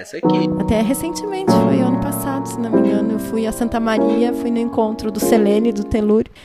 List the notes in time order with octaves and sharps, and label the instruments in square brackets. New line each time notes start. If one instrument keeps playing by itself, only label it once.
[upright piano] D#3 F#3 B3
A#2 F#3 A3 C#4
G3 C4 E4
A#3 C#4 E4
G#3 C#4 F4 A#4